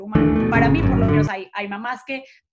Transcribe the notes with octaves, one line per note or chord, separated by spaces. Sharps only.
D#2 E3 A3 D4
B2 A3
G1 A#2 C#3
G#1 F#2
D3